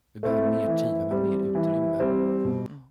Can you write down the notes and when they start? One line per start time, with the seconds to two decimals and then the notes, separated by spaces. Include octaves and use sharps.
0.23 A3 C4 E4
0.67 E3
1.11 G3 C4
1.55 E3
2.00 G3 C4
2.44 B2